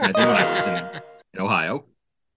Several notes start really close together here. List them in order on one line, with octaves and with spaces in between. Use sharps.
D#5 F#4 A#4 F#5 F5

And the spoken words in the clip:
I think when I was in, in Ohio.